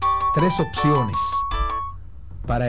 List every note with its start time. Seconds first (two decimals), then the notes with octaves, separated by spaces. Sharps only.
0.02 G4 D5 C#6
0.20 C#6
0.39 B5
0.49 G5
0.58 A5
0.76 F#4 A4 D5 C#6
0.95 B5
1.13 C#6
1.32 C#6
1.51 E4 A4 D5 D6
1.69 C#6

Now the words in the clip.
tres opciones para